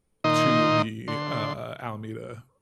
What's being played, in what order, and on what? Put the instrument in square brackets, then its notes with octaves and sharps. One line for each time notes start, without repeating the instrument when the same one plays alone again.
[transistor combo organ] A#2 D#3 D#4 D#5 C6
D3 C6